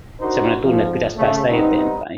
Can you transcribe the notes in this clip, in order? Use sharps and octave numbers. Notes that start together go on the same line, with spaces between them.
D4 D#4 F#4 A#4 C5
F2 G#2 F3
C#3 A3
G3 B3 C4 D#4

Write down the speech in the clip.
semmoinen tunne, että pitäisi päästä eteenpäin.